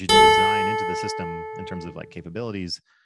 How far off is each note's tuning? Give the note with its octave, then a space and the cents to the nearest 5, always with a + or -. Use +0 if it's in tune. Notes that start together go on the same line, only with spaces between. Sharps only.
A4 -15